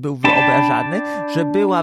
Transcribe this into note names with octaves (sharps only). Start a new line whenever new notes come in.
D4 G5 A5 B5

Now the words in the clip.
był wyobrażany, że była